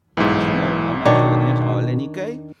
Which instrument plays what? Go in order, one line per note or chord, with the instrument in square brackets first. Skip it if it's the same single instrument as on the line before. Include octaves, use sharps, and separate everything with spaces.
[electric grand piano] B1 G#2 [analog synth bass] E3
[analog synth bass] B2 [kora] D#3 D4 C#5